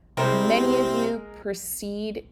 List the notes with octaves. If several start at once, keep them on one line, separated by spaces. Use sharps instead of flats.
C3 G3 G#3 C4 E4 A#4